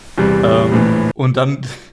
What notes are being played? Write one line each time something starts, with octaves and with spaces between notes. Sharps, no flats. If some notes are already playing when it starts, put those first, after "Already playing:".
E2 C3 G3
A#1 A2 E3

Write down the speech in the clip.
Ähm, und dann